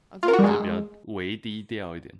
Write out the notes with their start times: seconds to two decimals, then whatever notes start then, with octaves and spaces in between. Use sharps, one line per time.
0.23 F4
0.28 A#4
0.33 F#4
0.39 G3
0.44 G#3